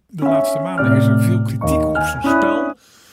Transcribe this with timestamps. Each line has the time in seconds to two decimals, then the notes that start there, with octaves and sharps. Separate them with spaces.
0.22 C#4 E5
0.78 A2 C3 D5 F6
1.61 D#2 D#5 C#6
1.95 G#5 F6
2.24 C#4 D4 E4 D#6 F#6